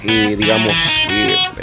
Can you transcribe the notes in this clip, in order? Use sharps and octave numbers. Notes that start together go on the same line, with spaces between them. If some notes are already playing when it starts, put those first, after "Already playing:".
B3
E3
F#3
E3
D#4
F#4
F#4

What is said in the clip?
Eh, digamos, eh,